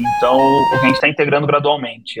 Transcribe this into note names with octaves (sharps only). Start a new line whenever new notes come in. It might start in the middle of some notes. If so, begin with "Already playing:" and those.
G#5
A#5
C5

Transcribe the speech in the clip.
Então, o que a gente está integrando gradualmente.